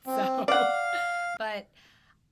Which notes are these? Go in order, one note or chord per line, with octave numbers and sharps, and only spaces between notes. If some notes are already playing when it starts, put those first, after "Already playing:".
C4
D5 F5 F#5